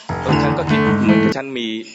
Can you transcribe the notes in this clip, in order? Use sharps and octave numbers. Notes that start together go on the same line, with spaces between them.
F1
E2 D3 A3
E2
D3 A3
G#2
E3 A3